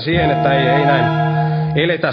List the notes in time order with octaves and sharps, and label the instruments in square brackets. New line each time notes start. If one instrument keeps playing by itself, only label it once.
[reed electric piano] D#2 [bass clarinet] D#3 [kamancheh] E4 F5 [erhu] G#5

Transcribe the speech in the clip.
siihen, että ei, ei näin eletä